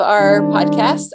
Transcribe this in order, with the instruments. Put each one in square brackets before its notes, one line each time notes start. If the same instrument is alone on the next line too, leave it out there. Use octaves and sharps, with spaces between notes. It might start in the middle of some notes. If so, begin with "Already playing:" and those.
[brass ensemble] D#3 G3 C4 D4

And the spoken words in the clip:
our podcast.